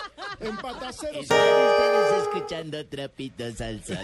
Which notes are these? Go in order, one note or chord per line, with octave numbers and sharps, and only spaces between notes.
G#4 A#4 D5 D#5 G5
A4